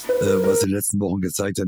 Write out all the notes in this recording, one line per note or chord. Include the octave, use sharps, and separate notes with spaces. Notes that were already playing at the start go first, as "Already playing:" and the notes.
B4
A#4
A#4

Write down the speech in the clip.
äh, was in den letzten Wochen gezeigt hat.